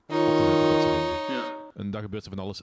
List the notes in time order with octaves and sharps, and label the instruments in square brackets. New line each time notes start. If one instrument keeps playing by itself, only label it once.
[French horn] D#3 [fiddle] D#4 C#5 [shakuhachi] F4